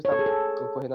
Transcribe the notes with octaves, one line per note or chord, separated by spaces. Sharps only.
C#5
A4
G#4
A4